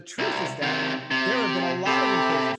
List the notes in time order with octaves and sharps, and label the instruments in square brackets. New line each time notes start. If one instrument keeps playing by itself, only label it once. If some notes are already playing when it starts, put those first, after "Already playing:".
[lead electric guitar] C2
C3 D#3
C3
[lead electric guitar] C3 [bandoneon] G4 A4 B5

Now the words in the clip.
truth is that there have been a lot of incursions